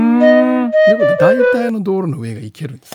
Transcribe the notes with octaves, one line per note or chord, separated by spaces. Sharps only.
D#5
D#5
D5
C5
B4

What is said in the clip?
ということで大体の道路の上が行けるんです。